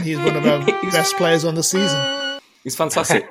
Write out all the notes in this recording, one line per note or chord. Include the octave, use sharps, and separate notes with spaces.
F4
G4 G5
C#4 F#6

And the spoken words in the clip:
he's one of our best players on the season. He's fantastic.